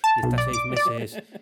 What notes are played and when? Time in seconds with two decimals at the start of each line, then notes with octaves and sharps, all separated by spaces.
0.04 A5
0.23 B1
0.38 D5
0.53 D6
0.76 D5